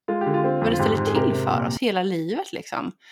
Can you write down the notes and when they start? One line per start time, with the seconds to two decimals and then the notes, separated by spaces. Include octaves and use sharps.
0.08 G#3 F4
0.21 G4
0.26 D3
0.34 F4
0.44 C4
0.62 F2
0.72 F4
0.79 G#2 G4
0.97 G#2
1.07 G#4
1.15 C3 G4 A#4
1.33 C3
1.50 A#2